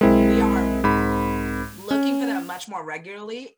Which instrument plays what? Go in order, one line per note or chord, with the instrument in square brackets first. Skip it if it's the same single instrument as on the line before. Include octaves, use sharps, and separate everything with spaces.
[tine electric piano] B1 C4 A#4 [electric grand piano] G#3 E4
[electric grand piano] G#2 B5
C#4